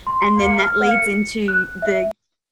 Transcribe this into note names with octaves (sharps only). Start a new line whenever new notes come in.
C6
C#7
F6
C#7
F#6
E5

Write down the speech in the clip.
And then uh, that so, leads into the,